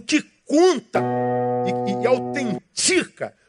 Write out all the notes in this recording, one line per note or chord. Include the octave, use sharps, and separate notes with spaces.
B2 D#5